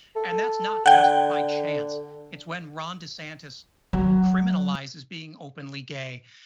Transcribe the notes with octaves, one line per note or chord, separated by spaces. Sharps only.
A4
D3 F#5 G5
F#3